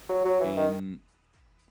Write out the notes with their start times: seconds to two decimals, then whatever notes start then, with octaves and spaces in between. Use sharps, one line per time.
0.09 F#3
0.25 F#3
0.40 E3
0.56 D#3